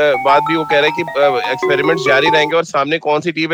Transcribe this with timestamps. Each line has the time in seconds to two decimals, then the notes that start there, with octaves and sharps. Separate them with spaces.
0.14 G5
0.29 A5
0.46 E6
0.70 G#5
0.87 A#5
1.08 E5
1.23 F#5
1.44 A#5
1.63 F#4
1.84 G4
2.06 G#4
2.26 A5